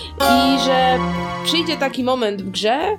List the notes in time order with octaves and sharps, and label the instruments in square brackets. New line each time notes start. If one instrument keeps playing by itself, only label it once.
[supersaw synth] F3 B5 C#6 [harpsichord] C#4 G4 F5